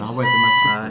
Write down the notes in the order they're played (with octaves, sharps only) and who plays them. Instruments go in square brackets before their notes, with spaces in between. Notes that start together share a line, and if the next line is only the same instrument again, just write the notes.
[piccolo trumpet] B5